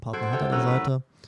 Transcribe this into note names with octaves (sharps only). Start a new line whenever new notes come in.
A4 C5 F#5 G#6 D7
C3 A4 G5
E3 A3 C#4 A#4 E6 F#6
B4